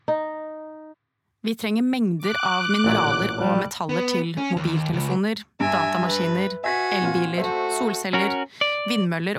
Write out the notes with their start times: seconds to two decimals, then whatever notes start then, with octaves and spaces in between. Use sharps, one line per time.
0.08 D#4
2.19 D6 F#6
2.84 A1 A#2 F#3
3.38 G3
3.89 B3
4.37 C#4
4.57 D#2
4.94 C#2
5.60 G2 E5 G#5 D7
6.06 B4
6.64 F#4 E5 G#5 B6
7.01 A#2 C4 F4
7.38 A3 F#4 C5 E5
8.13 C#4 F#4 A#4
8.61 D5